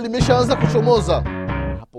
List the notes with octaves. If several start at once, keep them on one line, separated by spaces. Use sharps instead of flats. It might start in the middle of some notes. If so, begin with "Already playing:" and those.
D2 A#2 D#3 E3
A1 D2
D3 F#3 A3 A#3
C#2
F#2 F#3
C2 F#2 D#3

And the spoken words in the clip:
limeshaanza kuchomoza hapa